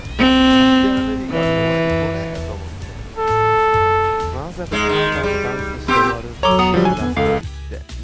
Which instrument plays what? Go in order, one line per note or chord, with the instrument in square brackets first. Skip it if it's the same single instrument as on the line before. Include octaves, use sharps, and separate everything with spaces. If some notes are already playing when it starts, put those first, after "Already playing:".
[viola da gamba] C4
E3
[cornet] A4
[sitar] G#2 G#3
D#3 G#3
G3
B3 C4 G4
[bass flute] F#3 [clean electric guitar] A4 A#5 [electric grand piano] C#5 D6
[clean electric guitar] B3 F#5 A#5 [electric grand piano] D#6
[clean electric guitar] D3 [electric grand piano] F3 G3
[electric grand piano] G#5
[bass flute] B3
[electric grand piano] C#2 [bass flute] A4 [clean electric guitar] F5